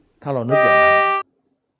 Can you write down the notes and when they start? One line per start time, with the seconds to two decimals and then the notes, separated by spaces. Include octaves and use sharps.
0.51 G4 D#5